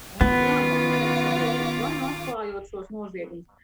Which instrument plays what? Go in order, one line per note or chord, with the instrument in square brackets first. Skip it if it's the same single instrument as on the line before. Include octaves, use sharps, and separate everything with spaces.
[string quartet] D#3 F4 D6 [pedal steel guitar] B3 [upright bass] C#4